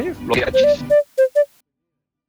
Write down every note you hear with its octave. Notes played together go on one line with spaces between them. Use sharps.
C5
D5
D5
C5
D5